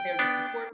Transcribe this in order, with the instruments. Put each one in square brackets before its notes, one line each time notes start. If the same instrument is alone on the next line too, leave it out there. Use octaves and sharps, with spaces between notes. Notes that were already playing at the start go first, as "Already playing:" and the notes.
Already playing: [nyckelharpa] G5
[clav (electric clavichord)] B3 D4